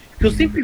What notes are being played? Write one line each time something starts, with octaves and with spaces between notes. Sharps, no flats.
G#2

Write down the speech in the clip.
Que eu sempre